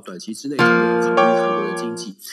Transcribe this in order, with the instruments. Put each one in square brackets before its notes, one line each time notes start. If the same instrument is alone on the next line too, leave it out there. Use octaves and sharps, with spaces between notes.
[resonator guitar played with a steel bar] F3 A#3
[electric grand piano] C#5 G5 D6